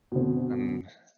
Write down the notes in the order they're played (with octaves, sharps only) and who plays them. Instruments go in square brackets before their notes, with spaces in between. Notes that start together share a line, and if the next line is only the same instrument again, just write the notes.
[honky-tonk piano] B2 D3 C4